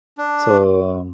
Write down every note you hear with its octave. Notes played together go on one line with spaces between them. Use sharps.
D4